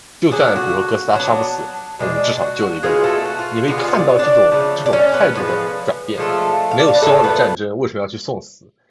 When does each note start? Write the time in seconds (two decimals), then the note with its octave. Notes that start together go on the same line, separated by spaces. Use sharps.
0.31 D3 F#3 A3 G#4
0.40 F#4
0.48 F4
0.56 F#4
1.15 F#3 B3 D4
1.99 B2 G#3 D4
2.42 F#4
2.62 F#4
2.83 F#3 G#3 B3 F4 G#4
3.04 A3 A4
3.25 F#4
3.39 F4
3.67 D3 G#3 B3 F4 F#4
3.78 G#3 G#4
3.88 B3 B4
3.99 D5
4.09 C#5
4.19 D4 D5
4.52 C#3 F3 A3
4.86 D5
4.93 C#4 C#5
5.14 B3 B4
5.35 A2 F3 G#3 B3 B4
6.18 F3 G#3 A3 D4 F4 A4
6.71 F5
6.80 D5
6.87 C#5
6.95 B4
7.02 A2 F3 G#3 A3 B3 A4
7.24 B3 B4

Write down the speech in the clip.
就算比如说哥斯拉杀不死，我们至少救了一个人。你可以看到这种这种态度的转变。没有希望的战争为什么要去送死？